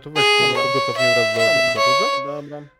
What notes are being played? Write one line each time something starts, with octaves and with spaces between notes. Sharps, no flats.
G#4
C#5
E5
E5
C#5